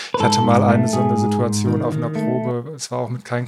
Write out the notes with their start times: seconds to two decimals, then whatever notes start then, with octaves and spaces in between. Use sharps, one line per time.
0.14 B4
0.20 G#2 A4
0.44 G#2
0.69 A3
0.93 G#2 G#4
1.18 G#2
1.42 G#2
1.67 D#3
1.92 D#3
2.16 A3